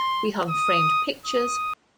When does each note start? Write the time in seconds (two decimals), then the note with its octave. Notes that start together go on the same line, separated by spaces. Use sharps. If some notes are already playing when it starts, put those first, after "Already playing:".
Already playing: C6
0.49 D#6
1.25 D#6